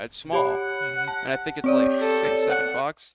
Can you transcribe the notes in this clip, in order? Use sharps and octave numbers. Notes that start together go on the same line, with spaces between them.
G4 C#5 F#5 B5
A5
C4 G4 C#5 D5
A4
F#5